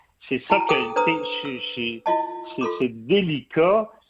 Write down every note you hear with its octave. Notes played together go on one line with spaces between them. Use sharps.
E4 F#4 G5 A5 A#5
G#4 A4 G5 D#6
D4 B4 C5 A#5 D#6
E6
E4 F4 D#5 A5
F4 A4 C6 D6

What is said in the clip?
C'est ça que, tu sais, c'est délicat,